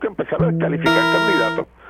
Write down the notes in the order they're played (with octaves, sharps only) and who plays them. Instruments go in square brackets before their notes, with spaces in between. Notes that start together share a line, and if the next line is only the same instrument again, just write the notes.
[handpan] E3
[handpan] E4 E5 [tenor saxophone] A#4